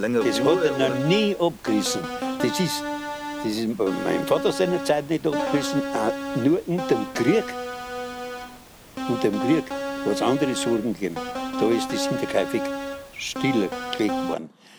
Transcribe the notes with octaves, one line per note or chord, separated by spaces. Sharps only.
C#4
C4
B3
B3
C4
D4
C#4
D4
C#4
C4
C#4
C4
B3
C4
C4
C#4
B3
C4
C4
C4
C#4
C4
B3
C4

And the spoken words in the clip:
länger Das Ruhe, hat er noch nie abgerissen. Das ist das ist bei meinem Vater seiner Zeit nicht abgerissen, nur unter dem Krieg. Unter dem Krieg, da hat es andere Sorgen gegeben. Da ist das Hinterkaifeck stillgelegt worden.